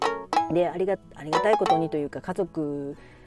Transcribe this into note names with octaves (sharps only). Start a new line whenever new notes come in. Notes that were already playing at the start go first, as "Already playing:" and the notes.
A3 C#4 A#4
E4 G#5
F#3 B4 D5
G#5
A3 G5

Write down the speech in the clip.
でありがありがたいことにというか家族、